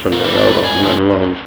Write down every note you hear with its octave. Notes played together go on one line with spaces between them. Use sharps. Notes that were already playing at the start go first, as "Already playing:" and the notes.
A#2
E3 G3
B1 D4
G#2 B4
G#2 G#4
A2 F3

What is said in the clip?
صل على وبارك اللهم